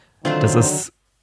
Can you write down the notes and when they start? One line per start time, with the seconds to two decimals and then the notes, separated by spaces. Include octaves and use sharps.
0.25 D3 D#3 F#3 A3 C4 D4 F4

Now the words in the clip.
das ist